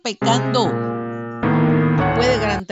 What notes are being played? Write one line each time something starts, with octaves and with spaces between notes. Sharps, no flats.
C3 G#3
A#2
A2 D#3 A#3 B3
D2 A2 C#5 F#5